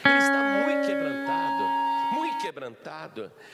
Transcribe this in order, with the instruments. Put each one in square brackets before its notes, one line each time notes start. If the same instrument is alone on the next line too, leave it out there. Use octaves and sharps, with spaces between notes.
[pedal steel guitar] C#4
[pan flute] D5
A#5